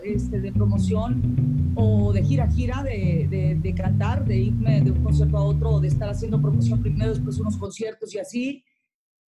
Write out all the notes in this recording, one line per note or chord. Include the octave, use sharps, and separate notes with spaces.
A#3
B1 B2 B3
B2
B1 G#2 G#3
F#2 B2 F#3
F#1
B2 B3
F#1
B2 B3
B2 D3 B3
F2
F1 G#2 G#3
F1
D3
D#2
F#1
F#1
F2 D3 F3
F#2
D3
F1 D#3
F1 F2 F3
G#2 D3 G#3
F2
F1 A#2 A#3
F1
B2 D3 B3
B2 B3
D#2
B2 B3
D2 D3 D4
D3
D2
D3
F#1 B2 B3
F#1
B2 D3 B3
F#2 A#2 A#3
G#1 B2 B3
D3 D4
G#1
B2 B3
B2 D3 B3
F#2